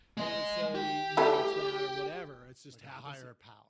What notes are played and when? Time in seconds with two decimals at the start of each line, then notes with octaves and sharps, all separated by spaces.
0.17 G#3 D#5
0.75 G4
1.17 E3 G3 A3